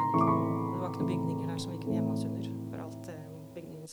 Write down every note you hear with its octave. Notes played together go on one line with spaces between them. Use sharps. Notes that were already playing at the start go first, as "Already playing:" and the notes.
Already playing: A2 C4 A#5 C6
A2 E3 A3 C4 C#6
D6
B5 C#6
A2 E3 A3 C4
A2 E3 A3 C4